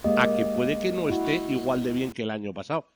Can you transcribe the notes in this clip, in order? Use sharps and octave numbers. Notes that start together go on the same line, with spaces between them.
G#3 A#3 G4 D#5
E4 F#4